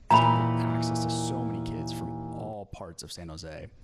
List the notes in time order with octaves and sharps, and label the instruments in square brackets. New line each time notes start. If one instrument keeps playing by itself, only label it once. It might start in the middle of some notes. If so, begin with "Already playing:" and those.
[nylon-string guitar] D#2 A#2 E3 [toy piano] A#5 B5